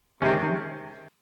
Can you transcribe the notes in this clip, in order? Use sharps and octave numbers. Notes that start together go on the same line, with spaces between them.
C3 D#3 G#3 C#4